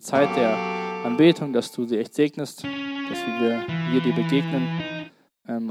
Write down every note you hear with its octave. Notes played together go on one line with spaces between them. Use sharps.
F#3 A#3 B3 C#4 G4 A4 F5
C#4
F4
E3
D#4